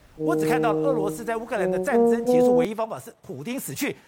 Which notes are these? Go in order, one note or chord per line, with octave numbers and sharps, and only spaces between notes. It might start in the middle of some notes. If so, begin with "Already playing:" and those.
D#3
F#3
A#3
B3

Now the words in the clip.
我只看到了俄罗斯在乌克兰的战争结束唯一方法是普丁死去。